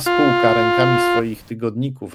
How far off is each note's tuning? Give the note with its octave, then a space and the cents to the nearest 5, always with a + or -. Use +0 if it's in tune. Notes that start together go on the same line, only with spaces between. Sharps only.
F4 +10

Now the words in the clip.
spółka rękami swoich tygodników,